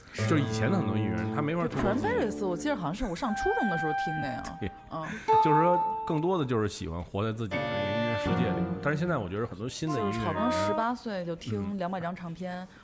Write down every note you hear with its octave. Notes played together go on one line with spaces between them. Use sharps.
A2
D2
G5
A4 D#6
A#2 C#3 D4 C#7
F#2 E3 F3 F#4 A#4 D6
F4
D#4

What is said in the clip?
就是以前的很多音乐人他没法突破自己，Cranberries，我记得好像是我上初中的时候听的呀 对，嗯，就是说更多的就是喜欢活在自己的那个音乐世界里面。但是现在我觉得很多新的音乐就是好像十。八岁就听两百张唱片，